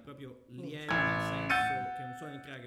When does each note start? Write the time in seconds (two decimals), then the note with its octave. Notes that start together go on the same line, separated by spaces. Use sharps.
0.89 A1 G#6
1.50 F#5 E6 G6 A6 C#7 D#7